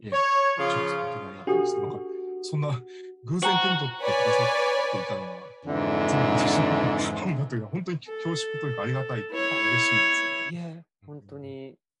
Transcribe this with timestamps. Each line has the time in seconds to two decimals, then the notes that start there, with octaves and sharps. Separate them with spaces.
0.13 C#5
0.58 C#3 F3 F4
1.47 D4 F#4 G4 A4
3.43 F#4 C5 G5 A#5
4.01 B4 C#5 D5 G#5
5.65 F2 G#2 D3 E3
8.08 A4
9.31 E4 C#5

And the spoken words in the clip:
いえ、こちらこそ本当にありがたいです。はいなんか、そんな偶然手に取ってくださっていたのが、全部私の本だというのは本当に恐縮というかありがたいというか嬉しいですよね。いえ、本当に、